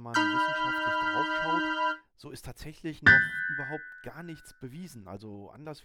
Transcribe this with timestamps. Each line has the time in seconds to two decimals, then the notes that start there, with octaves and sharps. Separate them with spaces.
0.14 D#4 B5 F6 G6
3.06 F#6 G6 A6 B6